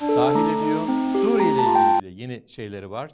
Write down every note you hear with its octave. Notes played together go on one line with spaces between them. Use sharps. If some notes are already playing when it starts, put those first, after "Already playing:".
Already playing: D4
A4
A3 A#5
D#4
C4
G4
A3 A#5
A5
F4
G5